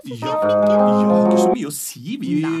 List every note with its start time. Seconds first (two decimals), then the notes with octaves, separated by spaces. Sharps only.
0.22 D#4
0.42 G#2
0.62 G#3
0.79 C4
1.10 F3
1.25 F#3